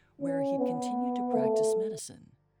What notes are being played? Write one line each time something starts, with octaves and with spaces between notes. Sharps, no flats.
C#4
B3
A3